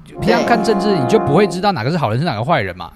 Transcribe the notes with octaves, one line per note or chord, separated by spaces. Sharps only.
C2 F#3 G#3 C4 C#4 F4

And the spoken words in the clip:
平常看政治，你就不会知道哪个是好人是哪个坏人嘛。